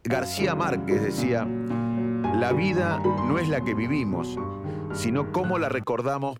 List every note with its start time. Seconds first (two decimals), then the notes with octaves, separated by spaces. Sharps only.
0.10 F#2 F5
0.37 C#3 E3 G3
0.64 F#2 F#5
0.90 C#3 E3 G3
1.18 A#2
1.44 F#3
1.70 A#2
1.97 F#3
2.24 G2 G#5
2.51 D#3 G3
2.77 G2 G#5
2.91 A#5
3.04 D#3 G3 B5
3.17 C6
3.31 E2
3.57 B2 F#3
3.84 E2
4.11 B2 F#3
4.37 G2 C#6
4.64 D#3 G#3
4.90 G2 F6
5.17 D#3 G#3
5.44 A2 F#6